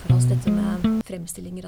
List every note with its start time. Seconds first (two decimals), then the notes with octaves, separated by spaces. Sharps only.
0.09 B2
0.47 G#3
0.84 A3